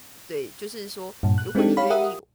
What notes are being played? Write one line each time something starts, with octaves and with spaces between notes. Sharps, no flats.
G2 A#2
F#6
G#3 C4 D4 D#4 G4 A4
G4 C#5 F5 B5
G4 A#4 E5 F#5 D#6